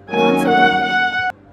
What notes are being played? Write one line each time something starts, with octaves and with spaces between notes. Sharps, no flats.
D#3 F#3 A#3 C#4 G#5
F#5
F#5